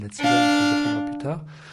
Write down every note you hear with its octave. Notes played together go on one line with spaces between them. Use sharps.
D4 F5